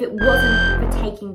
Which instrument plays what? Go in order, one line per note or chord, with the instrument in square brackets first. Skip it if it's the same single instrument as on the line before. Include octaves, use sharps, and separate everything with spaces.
[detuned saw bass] F1 [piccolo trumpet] G6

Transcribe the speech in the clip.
it wasn't for taking